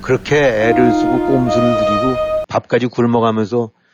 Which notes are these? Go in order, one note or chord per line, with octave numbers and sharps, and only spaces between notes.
D#4 F4
D#5